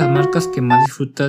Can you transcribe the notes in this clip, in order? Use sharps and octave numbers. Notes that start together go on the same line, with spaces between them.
F4
F#4
A5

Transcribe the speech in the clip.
las marcas que más disfruta